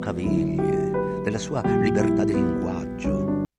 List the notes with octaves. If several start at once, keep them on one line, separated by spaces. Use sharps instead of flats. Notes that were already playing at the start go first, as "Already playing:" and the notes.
Already playing: E1 E2 B3
F#1 F#2 D3 E4
G4
B4
A#1 A#2 G3 G4
E4
B3
G1 G2 F#3 C#4
D4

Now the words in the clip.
caviglie, della sua libertà di linguaggio